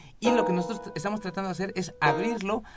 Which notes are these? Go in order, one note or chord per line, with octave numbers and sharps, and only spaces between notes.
E3 A#3 D#4 F#4 B4
B2 A#3 D#4 A#4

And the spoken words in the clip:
y lo que nosotros estamos tratando de hacer es abrirlo